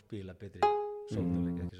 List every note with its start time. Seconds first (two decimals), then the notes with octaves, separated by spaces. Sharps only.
0.63 G#4
1.16 F2